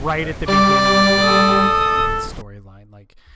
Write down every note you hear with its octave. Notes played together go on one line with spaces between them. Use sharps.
G3 D5 D6
A4 D#6